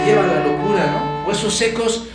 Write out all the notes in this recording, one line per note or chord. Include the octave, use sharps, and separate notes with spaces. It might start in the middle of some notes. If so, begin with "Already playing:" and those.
Already playing: D3 F#4
A4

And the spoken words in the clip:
lleva a la locura, ¿no? Huesos secos,